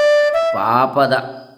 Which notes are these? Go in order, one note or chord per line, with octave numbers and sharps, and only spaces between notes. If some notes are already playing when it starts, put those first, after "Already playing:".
Already playing: D5
E5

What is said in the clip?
ಪಾಪದ,